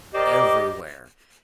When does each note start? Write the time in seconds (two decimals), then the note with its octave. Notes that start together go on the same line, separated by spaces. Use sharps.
0.14 G4 A#4 C5 D5 D#5